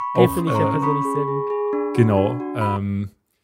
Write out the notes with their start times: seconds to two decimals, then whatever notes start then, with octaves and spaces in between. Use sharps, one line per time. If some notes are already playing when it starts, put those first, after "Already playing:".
Already playing: B5 C#6
0.15 C#4
0.38 C#4 C6
0.47 C#6
0.55 A#5 C6
0.61 C#4
0.82 C#4 B5 C#6
1.05 G#4
1.28 G#4
1.50 G#4
1.73 D4
1.95 F#4
2.17 D4
2.40 F#4
2.61 B5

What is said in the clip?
Den finde ich ja äh, persönlich sehr gut. Genau. Ähm,